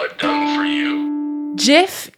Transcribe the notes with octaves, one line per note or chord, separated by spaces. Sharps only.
D4 E4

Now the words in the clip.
I've done for you. Jeff,